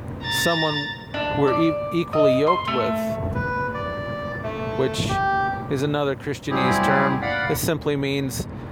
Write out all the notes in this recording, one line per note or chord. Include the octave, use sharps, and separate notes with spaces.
A#5 A6
D4
D5
D#5
C6
A3
B4
D5
A3
G4
F#3 G3 C4 E4 G4 G#4
D5 F5 F#5 B5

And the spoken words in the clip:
someone we're e- equally yoked with, which is another Christianese term. It simply means